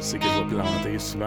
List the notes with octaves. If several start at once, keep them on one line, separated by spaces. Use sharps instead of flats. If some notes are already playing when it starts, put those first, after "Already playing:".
Already playing: G#1 G#2 D#3
D#4
E4